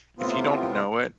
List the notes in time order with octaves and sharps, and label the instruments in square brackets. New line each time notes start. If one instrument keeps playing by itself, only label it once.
[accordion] A2 C3 B3 C4 F4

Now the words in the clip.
If you don't know it,